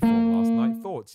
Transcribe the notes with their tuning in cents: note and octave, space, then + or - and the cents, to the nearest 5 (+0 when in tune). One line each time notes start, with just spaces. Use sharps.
A#3 -25